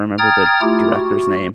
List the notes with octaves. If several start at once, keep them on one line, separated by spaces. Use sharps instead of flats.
G5 A#5 D#6 F6 G#6 A6
A3 E4 F4 G4
F#4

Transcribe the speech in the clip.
remember the director's name,